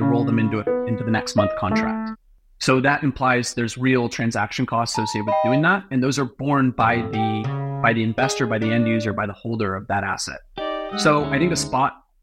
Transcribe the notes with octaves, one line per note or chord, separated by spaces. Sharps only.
C#3
B3
D#5
A3
A5 A#5
D#5 G5 B5
F2 A2
G4
C#3
G#4 D#5
D4
D#4 G4 D5 D#5
G3 G#3 D#5 F#5 E6
D2 G#3 C#4 D#4 C5 E5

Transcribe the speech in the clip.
roll them into a, into the next month contract. So that implies there's real transaction costs associated with doing that, and those are borne by the by the investor, by the end user, by the holder of that asset. So I think a spot